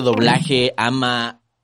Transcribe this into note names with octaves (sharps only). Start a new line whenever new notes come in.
D3 E3 F#3 A#3 C4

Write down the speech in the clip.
doblaje ama